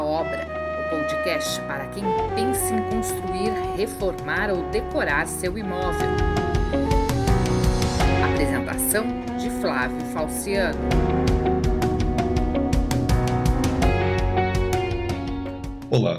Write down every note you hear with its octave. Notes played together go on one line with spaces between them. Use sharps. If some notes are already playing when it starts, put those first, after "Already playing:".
E5
D#5
A4
G4
F#4
F#4
F#4
G#4
A4
G4
F#4
C#4
C4
B3
B3
A#3
B3
C4
C4
B3
C4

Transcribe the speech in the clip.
obra. O podcast para quem pensa em construir, reformar ou decorar seu imóvel. Apresentação de Flávio Falciano. Olá,